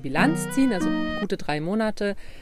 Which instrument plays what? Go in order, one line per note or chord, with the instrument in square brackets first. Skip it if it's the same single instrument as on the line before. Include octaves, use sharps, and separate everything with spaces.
[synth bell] D#3 F#3 B3 [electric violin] A#4
[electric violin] B4
[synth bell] F#3 A#3 D#4 [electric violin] D#5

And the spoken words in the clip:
Bilanz ziehen, also gute drei Monate.